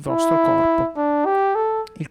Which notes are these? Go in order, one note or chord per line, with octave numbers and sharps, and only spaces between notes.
E4
D4
G4
A4